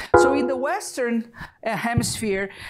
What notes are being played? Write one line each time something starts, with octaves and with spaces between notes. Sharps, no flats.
F4 G#4 B4 F5